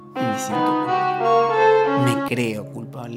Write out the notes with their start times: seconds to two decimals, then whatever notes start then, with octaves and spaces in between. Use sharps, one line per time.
0.16 C4
0.50 B3 D#4
0.87 F#4 G4
1.21 A#3 C#6
1.52 A4 C5
1.85 C#4